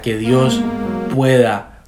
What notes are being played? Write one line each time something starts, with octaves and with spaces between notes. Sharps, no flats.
A#3 B3
G#2
G#2
F#3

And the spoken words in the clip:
que Dios pueda